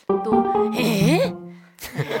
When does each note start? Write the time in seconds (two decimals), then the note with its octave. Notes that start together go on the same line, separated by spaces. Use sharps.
0.09 G3 G4
0.32 A#3 G4
0.45 G4
0.55 A3 G#4
0.79 E3
1.01 E3
1.24 F3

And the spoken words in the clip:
또 에?